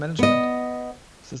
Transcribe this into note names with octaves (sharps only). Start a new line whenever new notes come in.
B3 D#5